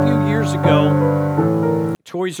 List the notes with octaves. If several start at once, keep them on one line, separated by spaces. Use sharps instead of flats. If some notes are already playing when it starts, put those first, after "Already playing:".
Already playing: G2 D3 C#5
G2 D3 C#5
C5
B4
A2 E3 A4
A#4